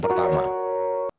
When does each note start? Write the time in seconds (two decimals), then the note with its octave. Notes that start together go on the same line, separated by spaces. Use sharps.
0.03 A#4
0.10 F#4
0.17 D5
0.24 C#5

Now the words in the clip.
pertama